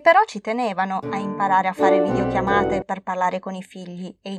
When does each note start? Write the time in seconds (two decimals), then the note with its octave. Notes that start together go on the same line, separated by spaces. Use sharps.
1.02 D#2 D3
1.79 D4 F4 F#4 A4
2.08 B1 G3 B3 C4
2.47 A1 G2 C#3 G3 F#4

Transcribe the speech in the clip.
però ci tenevano a imparare a fare videochiamate per parlare con i figli e i